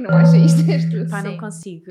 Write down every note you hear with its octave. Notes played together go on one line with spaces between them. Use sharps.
E3 C#5